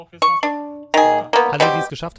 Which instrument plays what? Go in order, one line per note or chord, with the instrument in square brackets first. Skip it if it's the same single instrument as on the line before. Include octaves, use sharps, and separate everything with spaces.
[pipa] C#6
D4
D#3 G#4
A#3 B3
B2 G3 C4 G4